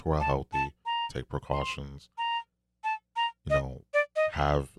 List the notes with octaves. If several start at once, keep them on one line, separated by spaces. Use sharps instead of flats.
A5
A5
A#5
C6
A#5
A5
A#5
D#5
D5
D#5